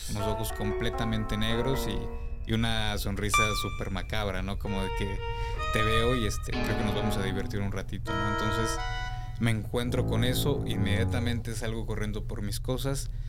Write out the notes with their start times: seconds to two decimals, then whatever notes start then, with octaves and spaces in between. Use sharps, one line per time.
0.19 A3
0.50 F#4
0.71 C#6
0.93 C4
1.50 A#2
1.73 B5
3.34 D6
4.66 A#4
5.19 A#4
5.57 D#5
6.54 B2 D3 G#3
8.07 E4 A#4 D#5
8.77 F#5 B5
9.85 A1
10.70 F#2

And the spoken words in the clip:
Unos ojos completamente negros y y una sonrisa súper macabra, ¿no? Como de que te veo y este, creo que nos vamos a divertir un ratito, ¿no? Entonces me encuentro con eso, inmediatamente salgo corriendo por mis cosas.